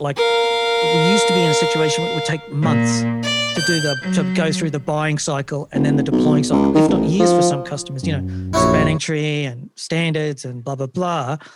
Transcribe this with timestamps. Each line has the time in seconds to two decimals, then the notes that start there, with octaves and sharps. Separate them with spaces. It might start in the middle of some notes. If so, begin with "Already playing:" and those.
0.16 A#4 F5
2.62 A#2
3.22 D5
3.58 G6
4.01 F#3
5.74 F1
6.12 B1
6.51 C#2
6.75 D#3
6.89 A1
7.20 F3
8.03 F#2
8.53 A#1 E4 F#4 C#5